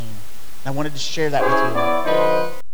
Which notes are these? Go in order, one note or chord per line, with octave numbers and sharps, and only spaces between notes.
C#4 E4 G4 G#4 C5 C#5
B3 E4 C#5 D5
D3 F3 D#4 B4 C5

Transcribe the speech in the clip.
And I wanted to share that with you.